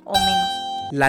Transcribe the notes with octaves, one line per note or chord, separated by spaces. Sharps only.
G5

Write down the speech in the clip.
o menos. La